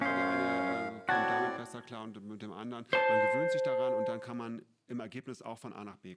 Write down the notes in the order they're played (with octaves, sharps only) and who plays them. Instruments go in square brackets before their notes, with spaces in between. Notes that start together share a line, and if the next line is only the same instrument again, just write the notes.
[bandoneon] F#2 F5 [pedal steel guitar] C#4 C5
[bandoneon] A2 C4 D5 [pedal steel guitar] F#4 A5 [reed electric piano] F#5 G#6
[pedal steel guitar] C5 A5